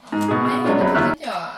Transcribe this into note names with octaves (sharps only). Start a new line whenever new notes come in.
G#2
B2 G#4
B2
F#3 G#3 B3 C#4 D4 F4
F#2 F#3 C4 B5
D#2 F4 E5 F6 F#6